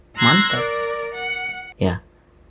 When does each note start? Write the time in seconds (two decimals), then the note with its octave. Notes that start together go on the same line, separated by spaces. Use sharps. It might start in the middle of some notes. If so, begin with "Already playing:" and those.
0.17 A#5 C6 E6 F#6 G#6 A#6
0.51 A#4 D5
1.14 F#5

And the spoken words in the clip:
mantap ya